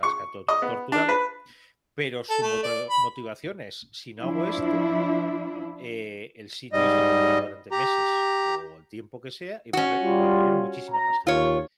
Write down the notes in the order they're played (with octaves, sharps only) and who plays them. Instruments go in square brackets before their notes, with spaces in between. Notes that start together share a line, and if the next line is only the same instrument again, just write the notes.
[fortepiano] C#6
D#5
B3
D4
B4
[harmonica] A4
A3
D5
B5
[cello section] F3 D4 E4
[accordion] G#2 G3 D#5
G4 A#5
[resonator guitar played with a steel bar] C#4 F#4
[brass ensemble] G3 F4
A#5
[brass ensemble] D#2 [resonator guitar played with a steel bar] F4 C#5